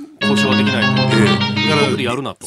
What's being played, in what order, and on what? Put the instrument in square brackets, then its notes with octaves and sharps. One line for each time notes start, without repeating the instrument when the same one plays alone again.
[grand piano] G#2 [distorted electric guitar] C#5
[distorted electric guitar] C#5
[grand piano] G#2
[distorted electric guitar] C#5
[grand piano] G#2 [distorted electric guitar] C5
[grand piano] C3 [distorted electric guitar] C#5
[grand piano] C3 [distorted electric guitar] C5
[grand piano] G#2 [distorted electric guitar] A#4
[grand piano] G2
[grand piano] G#2 [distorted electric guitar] G4
[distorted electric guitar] A#4
D#4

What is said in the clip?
交渉はできないというか、ええ、一国でやるなと。